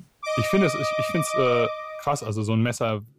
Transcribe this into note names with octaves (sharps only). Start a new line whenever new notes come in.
D#5 D6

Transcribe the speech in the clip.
Ich finde es, ich, ich finde es äh, krass. Also so ein Messer